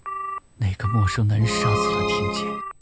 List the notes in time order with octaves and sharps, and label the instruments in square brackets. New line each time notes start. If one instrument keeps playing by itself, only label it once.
[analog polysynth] A1 [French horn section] C#3 F3 G#3 [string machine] C6 D#6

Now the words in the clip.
那个陌生男人杀死了田杰，